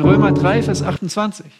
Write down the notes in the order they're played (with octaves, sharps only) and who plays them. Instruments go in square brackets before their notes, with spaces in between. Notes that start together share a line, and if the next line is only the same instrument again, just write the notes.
[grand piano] F#1 F#2 D3 F#3 D4